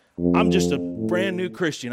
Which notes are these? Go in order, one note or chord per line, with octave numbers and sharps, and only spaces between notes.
F2
A2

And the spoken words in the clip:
I'm just a brand new Christian.